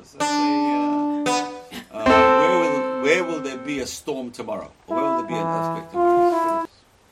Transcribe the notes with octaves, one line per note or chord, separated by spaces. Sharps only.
D4
B3
C4 A4
E4
E3
F4
E4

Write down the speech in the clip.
So let's say, uh, uh, where will where will there be a storm tomorrow, or where will there be an earthquake tomorrow? And he predicts.